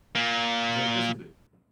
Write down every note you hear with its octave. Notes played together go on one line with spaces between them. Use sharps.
A#2 A#3